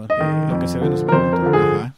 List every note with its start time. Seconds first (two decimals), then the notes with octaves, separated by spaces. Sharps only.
0.10 D#5
0.20 D#3
0.51 F2
0.81 D3 F3
1.08 A#4
1.12 F2 C5
1.33 A#4
1.42 D3 F3
1.53 G#4